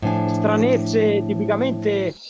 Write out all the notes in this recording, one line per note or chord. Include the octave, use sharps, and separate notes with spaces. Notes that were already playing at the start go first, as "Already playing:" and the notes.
A2 F3 D4 G#5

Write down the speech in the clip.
stranezze tipicamente